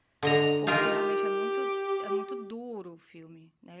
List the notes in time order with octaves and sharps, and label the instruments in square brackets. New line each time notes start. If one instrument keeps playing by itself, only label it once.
[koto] D3 D#5 A#5
[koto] D#4 F4 A#4 [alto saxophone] G4